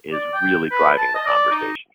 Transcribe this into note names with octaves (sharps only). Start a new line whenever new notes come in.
D5
G5
B4
A5
D#5
D5
D#4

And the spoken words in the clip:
is really driving the conversation